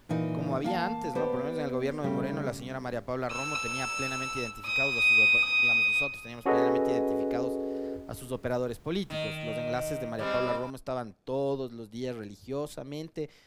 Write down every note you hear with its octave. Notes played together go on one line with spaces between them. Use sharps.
A#2 E3 D#4 A#4
A#3 F5 A5
B3 G4 C5 D5
C#3 G3 A3 G4
E6
D#6
C#4 F#4 G#4 A4 B4 D#5
D#3
G3 G#3 C4